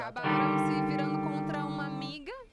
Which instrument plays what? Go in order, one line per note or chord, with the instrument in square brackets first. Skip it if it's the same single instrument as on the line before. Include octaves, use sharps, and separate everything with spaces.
[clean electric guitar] D3 D#3 G3